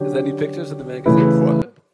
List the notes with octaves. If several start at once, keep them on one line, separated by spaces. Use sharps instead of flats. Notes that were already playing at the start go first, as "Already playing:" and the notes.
Already playing: D3 F#3 C#4 G4 C#5
C#3 E3 A3 E4 B4